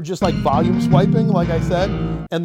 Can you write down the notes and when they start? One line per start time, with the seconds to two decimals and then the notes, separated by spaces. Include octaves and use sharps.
0.22 F1 D#2 G#3
0.53 A#2 F3 G3
0.73 E3 A#3
0.91 C#3 E3 G3 A#3
1.42 B1 A#2 D3 E3
1.76 A1 D#3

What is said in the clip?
just like volume swiping like i said and